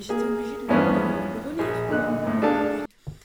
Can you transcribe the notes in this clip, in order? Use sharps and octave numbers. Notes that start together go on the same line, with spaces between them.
A#3 G#4
E2 G2 E3 F3 B3 C#4
A#1 G#4
A#2 D3 D#4 F#6
A2
D4 G#4 A4 F5 A5